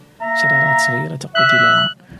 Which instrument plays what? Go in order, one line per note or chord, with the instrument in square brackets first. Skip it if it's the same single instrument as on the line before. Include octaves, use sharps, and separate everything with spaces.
[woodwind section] A#3 E5 A#5
[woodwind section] E5 [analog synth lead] F#6